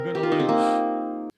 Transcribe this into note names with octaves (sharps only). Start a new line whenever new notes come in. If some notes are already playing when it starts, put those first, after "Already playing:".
Already playing: C4 A#4
G4
F4
D#4
C4
A#3